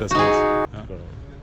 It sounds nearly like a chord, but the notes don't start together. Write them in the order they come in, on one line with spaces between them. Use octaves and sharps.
F#4 D#4 G#4